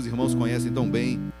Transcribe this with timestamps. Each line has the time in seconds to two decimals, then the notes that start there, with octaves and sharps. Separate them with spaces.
0.22 B2 B3 E4
0.80 D3 G3 D4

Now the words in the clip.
os irmãos conhecem tão bem